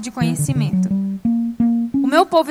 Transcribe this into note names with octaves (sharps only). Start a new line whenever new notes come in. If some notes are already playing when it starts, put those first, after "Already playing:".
E3
D3
C#3
D3
F#3
G3
A#3
A#3
C#4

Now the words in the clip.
de conhecimento. O meu povo